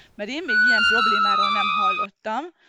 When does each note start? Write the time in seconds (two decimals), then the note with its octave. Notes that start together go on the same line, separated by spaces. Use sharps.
0.49 F#6
0.78 F6
0.94 F6
0.98 E6
1.19 E6
1.31 D#6
1.43 D6
1.55 D#6